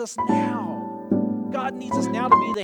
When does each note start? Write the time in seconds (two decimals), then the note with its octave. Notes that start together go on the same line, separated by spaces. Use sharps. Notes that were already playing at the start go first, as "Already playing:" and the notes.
0.18 B5
0.28 A2 G3 B3 D4 A5
1.10 A2 G3 B3 D4
1.91 A2 F#3 C4 B5
2.32 C6